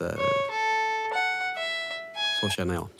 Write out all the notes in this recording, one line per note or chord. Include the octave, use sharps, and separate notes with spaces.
C#5
A4
F#5
E5
G#5